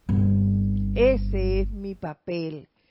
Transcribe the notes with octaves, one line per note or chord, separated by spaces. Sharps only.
G1 C4